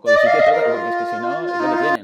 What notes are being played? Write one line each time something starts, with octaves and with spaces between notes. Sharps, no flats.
D5
D#5
F5
D#5
A#4
F4
F4
D#4
F4